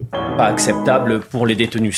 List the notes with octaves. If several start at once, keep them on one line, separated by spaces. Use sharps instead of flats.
A1 E2 C#5 G7
B2 D#3
G#3 D#4
B3 B5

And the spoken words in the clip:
pas acceptables pour les détenus.